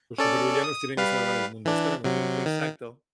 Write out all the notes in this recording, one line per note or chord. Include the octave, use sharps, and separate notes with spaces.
C#4 A4 D5
D#6
G3 B4 F5
E3 D4
C3 F#3
D#3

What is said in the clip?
Los supervillanos tienen que salvar el mundo. Esto era muy guapo. Exacto.